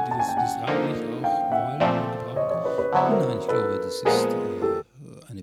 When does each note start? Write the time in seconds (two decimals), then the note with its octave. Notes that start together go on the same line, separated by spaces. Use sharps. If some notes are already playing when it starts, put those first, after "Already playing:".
Already playing: A3 F#5 G#5
0.11 A5
0.20 G#5
0.29 G5
0.37 F#5 G#5
0.67 D3 F3 A#3 D#4
1.24 F5 G5
1.52 E5 F#5
1.80 A#2 F3 A3 C4 D5 E5
2.36 C#5 D#5
2.51 C#5 D#5
2.65 B4 C#5
2.78 B4 C#5
2.92 D3 F#3 B3 E4 C5
3.02 C#5
3.11 A#4 C5
3.49 A4 B4
4.05 A#2 F3 G#3 B3 G#4 A#4
4.62 G4 A4